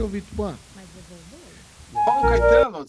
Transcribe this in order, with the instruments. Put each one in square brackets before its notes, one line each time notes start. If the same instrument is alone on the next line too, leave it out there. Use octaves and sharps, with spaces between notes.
[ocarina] G#5
[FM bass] A#1 [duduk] A#4
[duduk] A#4 [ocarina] D5